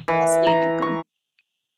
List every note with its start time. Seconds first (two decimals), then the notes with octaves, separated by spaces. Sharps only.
0.08 E3
0.47 A#5
0.82 C#6